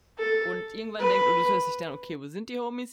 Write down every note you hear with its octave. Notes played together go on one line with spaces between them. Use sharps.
A4
B4